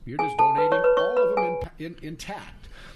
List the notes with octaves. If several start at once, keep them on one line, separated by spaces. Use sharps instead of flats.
G#4 G#5
A4 A5
B4 B5
C#5 C#6
B4 B5
C#5 C#6
B4 B5
G#4 G#5